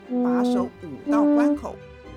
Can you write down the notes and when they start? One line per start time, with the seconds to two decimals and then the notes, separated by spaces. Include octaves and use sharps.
0.11 B3
1.08 D4